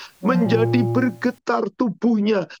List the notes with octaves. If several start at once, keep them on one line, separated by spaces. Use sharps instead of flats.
F#3
F3
A#2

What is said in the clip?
Menjadi bergetar tubuhnya,